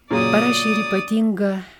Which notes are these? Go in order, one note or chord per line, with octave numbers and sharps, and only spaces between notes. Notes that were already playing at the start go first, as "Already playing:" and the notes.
A#2 C#3 F#3 D5 D#6